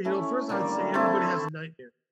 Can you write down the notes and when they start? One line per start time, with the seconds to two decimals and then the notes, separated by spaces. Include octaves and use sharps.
0.05 A3 C#4 E4
0.49 D3 G3 A#3
0.94 A3 C4 E4 A4